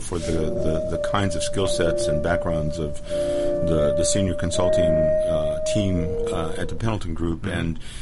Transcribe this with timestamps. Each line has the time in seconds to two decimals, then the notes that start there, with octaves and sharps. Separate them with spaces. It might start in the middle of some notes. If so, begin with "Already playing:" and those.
0.18 A#2 F#3 D5
0.55 D#5
0.91 D5
1.63 A2 F3
3.07 F2 D3 F3 D5
4.51 A2 F#3 D#5
5.95 A2 E3 A#4
6.32 B4